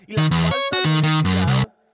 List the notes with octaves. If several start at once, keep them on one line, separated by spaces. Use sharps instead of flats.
D#3
E2
C#5
F#4
D#3
D#3
F#2
C2